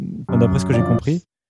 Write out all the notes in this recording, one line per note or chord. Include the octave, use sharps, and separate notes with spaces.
F#2
F3 D5